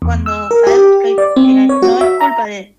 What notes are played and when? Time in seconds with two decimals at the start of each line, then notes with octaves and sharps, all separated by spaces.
0.02 E2
0.26 E6
0.51 A#4
0.67 G4
1.18 D5
1.36 C4
1.69 C#5
1.82 F#4
2.01 E5
2.21 A#5